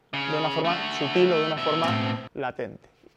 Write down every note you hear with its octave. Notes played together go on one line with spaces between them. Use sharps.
C#3
A3 F#4
B2 E5
A2 C4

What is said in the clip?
de una forma sutil o de una forma latente.